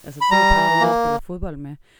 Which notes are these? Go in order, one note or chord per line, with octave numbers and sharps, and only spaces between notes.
B5
G3 A#5
E3
A#3